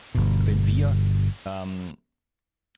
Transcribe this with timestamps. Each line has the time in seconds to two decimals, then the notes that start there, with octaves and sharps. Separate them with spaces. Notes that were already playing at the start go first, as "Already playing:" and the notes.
0.15 G1 B2